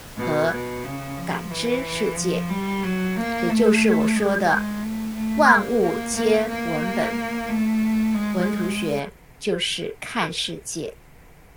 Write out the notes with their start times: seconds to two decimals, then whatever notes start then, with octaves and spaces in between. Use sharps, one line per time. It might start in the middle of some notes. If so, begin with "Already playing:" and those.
0.18 B2
0.51 B2
0.84 C#3
1.17 F3
1.51 E3
2.16 F3
2.50 G3
2.83 F#3
3.16 A#3
3.50 A3
4.16 G#3
4.50 G#3
4.83 A3
5.15 A3
5.49 A#3
5.83 A#3
6.15 A#3
6.48 A#3
7.48 A3
8.15 G#3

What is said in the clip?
和感知世界。这就是我说的“万物皆文本”。文图学就是看世界。